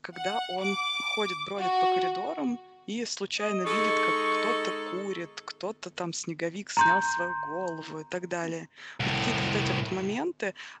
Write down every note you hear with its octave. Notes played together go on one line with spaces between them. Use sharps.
F#5
D6
F#4
D#5
G#3 D#4 A4 C#6
A#5 C6 G6
C2 A2